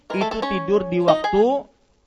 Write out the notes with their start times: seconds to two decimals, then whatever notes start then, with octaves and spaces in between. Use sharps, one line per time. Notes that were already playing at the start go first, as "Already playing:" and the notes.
0.10 E3 G#3 A#4
0.21 A3 A4
0.31 A3 A4
0.42 C#4 C#5
1.08 D#4 D#5
1.24 G#4 G#5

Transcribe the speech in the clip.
itu tidur di waktu